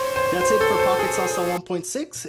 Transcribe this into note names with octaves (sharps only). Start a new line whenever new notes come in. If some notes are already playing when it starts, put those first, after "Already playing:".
Already playing: C5 C#5
C5
C5
A4
C5
G#4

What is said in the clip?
that's it for Pocket Salsa 1.6.